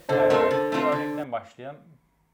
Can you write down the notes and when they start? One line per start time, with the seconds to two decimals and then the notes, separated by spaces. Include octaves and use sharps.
0.09 D3 A4 C5
0.19 A4 C5
0.30 A3 C4 F4 A#4
0.40 A4 C5
0.51 D3
0.72 A3 C4 F4
0.92 D3